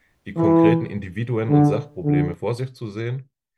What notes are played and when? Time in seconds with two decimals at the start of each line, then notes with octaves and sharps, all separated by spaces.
0.36 E3
1.48 D3
2.04 D3